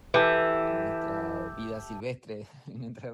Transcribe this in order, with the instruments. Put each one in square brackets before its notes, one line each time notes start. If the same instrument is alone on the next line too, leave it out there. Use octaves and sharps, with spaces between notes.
[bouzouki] E3 [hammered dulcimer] G4 A4 E5